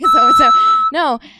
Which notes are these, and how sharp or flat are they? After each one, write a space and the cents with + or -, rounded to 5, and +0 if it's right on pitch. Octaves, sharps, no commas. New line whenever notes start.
E6 -5